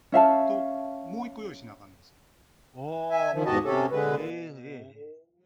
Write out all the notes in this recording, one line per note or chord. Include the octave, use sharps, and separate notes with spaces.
C#4 E5 F5 A5
E5 G#5
D#3 F3
E2 G#2 F#4 G4 D#5 A5
C3 C#4 G4 A4
D3 G#3 B4